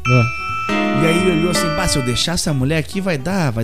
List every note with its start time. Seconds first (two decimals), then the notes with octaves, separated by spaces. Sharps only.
0.05 E6 D7 E7
0.69 G#3 D#4 F4 E7
1.04 D7 G7
1.55 D4 B6